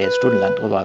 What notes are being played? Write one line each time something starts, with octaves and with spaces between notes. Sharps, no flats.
B4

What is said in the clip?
jetzt stundenlang drüber